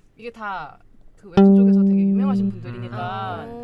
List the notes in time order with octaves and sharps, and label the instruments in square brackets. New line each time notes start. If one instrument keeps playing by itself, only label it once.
[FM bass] G3